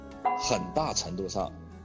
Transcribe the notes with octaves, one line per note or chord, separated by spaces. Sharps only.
G#4 F#5 B5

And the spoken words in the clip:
很大程度上